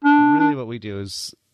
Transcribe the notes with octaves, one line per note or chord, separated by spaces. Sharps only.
D4
D4